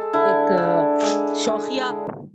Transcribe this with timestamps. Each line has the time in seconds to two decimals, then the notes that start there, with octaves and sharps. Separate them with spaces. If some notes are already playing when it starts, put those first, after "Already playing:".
Already playing: G#3 A4
0.13 D3 E4
0.57 D3
1.02 G#3
1.46 G#3
1.89 D3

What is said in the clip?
ایک شوقیہ